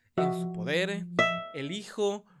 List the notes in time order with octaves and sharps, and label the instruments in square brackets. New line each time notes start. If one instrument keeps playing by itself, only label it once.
[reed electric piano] F3 [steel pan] F#4 D#5 E5
[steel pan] D#5 [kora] E5